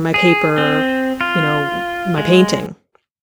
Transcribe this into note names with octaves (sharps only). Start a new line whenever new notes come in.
G#4
C4
F4
G#3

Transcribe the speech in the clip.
my paper, you know, my painting.